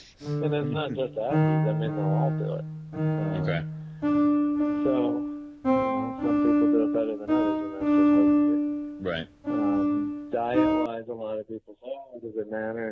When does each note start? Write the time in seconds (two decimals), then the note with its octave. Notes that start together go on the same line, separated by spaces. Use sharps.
0.22 D3
1.31 D#3
1.85 D#3
2.94 D#3
4.03 D4
4.57 D4
5.66 C4
6.20 D4
7.28 D#4
7.83 D4
9.46 D4
10.54 D#4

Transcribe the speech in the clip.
And it's not just Ackies. I mean, they'll all do it. Uh, Okay. So, you know, some people do it better than others, and that's just husbandry. Right. Um, diet wise, a lot of people say, oh, does it matter?